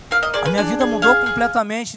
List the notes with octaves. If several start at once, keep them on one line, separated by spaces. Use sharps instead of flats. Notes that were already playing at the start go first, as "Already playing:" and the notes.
A#3 F5
D#5
G#4 D5
B4
D4 D5
G#4
G#4 F5
G#4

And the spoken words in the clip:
a minha vida mudou completamente